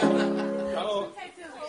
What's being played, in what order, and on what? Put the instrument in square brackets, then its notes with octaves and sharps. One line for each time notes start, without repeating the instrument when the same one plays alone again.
[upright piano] F3 G#3 C#4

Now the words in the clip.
然后